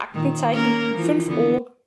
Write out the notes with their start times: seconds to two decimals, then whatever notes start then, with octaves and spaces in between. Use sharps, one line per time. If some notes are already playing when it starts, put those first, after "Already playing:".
0.12 A#2 D#3
0.51 A#3 C#4 A#4
0.95 E3 F3
1.27 D3 E3 B3